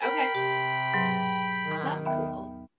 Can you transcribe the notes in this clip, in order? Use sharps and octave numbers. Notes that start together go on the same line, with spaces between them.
A#4 G5 B5
C3 G4
G#2 B2 F#3
D#3
D#2 B3 E5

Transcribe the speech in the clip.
Okay, Um, that's cool.